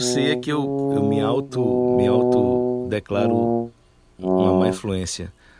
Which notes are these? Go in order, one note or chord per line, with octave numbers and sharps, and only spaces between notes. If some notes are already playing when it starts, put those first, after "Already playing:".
Already playing: B2
C#3
B2
A#2
F#2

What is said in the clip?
sei é que eu, eu me auto me auto declaro uma má influência